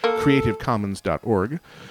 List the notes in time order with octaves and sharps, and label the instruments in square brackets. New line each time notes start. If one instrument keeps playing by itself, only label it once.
[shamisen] A#3 [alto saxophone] A4